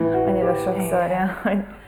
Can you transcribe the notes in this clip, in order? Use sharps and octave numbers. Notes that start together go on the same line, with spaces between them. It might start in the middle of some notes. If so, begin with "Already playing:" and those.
Already playing: A2 E3
F#4
G4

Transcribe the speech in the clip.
annyira sokszor jön, hogy...